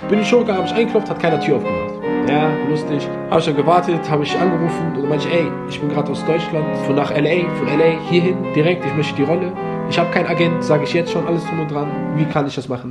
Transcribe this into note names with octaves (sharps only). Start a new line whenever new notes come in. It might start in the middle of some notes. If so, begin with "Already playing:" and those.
Already playing: D#3 G3 C4 D#4
F5
D3 F3 A#3 D4 F#5
G5
D3 F3 G#3 F#5
C5
D3 F#3 B3 D4 A#4
A#4
C#3 F3 G#3
F3 G#3 C#4 A4
G4
D3 F#3 B3 D4 F#4
G4
C#3 F#3 B3 A4
D3 F3 A3 A4
G#4
C#3 F3 G#3 C4 D#4
D#3 G3 B3 D#4
G#4
C3 F3 G#3 G4
C5
A2 F3 G#3 C#4 G#4
G4
E3 G#3 B3 G4
C5
B2 G3 B3 C5
B4
E3 G#3 C#4 A4
G#4
C#3 F3 G#3 B3 D4 G4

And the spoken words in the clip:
Bin ich hochgegangen, habe ich angeklopft, hat keiner Tür aufgemacht. Ja, lustig. Habe ich dann gewartet, habe ich angerufen und dann meinte ich, ey, ich bin gerade aus Deutschland, von nach LA, von LA hierhin, direkt, ich möchte die Rolle. Ich habe keinen Agent, sage ich jetzt schon, alles drum und dran. Wie kann ich das machen?